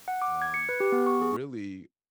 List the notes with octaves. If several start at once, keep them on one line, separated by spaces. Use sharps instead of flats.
F#5
D6
G#6
C#7
B4
G4
B3
C#6
G#4